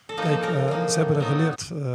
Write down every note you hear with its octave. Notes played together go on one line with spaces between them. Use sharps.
A4
F3 A#3 D#4
A4
C#3 A#4
F3 A#3 D#4
A2
F#3 B3 D#4